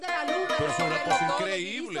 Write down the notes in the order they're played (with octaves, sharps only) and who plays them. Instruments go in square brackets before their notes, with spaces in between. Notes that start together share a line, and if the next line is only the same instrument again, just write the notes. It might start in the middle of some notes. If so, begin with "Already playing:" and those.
[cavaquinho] F4 F5
D5 D#5
B4 D#5
F4
F5
F4
B4 G5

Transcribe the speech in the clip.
de la luna a Pero es una resolverlo cosa todo. increíble.